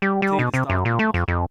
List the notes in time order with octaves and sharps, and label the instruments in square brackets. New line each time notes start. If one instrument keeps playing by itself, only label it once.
[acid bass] G3
G3
B2
C3
F#2
A#2
A3
F2
F2